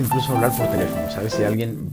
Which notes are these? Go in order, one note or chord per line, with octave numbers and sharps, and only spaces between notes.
A5
G5
A2 E3 G3 E5
D5
E5
E3 G3 C5